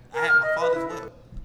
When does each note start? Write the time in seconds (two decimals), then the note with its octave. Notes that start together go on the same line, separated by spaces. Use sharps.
0.14 A#4
0.28 F6
0.43 D#5
0.60 B4
0.75 E4
0.89 A4